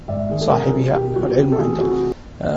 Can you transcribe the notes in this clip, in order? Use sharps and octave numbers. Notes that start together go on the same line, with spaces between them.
G#2 D5 E5
D#3 G#3 G#4
A4
B2 G#4 A#4
F#3 B3
B2 G4
G4
F#3 B3 F#4
F#4
C3 G4
A4
E3 A3 F#4 G#4
C3 F#4 G#4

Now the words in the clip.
صاحبها. والعلم عند الله.